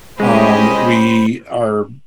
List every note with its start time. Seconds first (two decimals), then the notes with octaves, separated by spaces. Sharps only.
0.20 G#3 C#4 G4 C5 D#5 G#5 B5